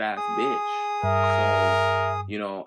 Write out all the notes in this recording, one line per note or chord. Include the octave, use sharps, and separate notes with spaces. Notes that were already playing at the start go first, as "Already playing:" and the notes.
G#4 D#6
G2 A#4 E5